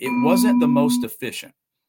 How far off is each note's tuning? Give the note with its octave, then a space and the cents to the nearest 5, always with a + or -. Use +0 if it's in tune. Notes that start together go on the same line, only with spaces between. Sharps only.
B3 -15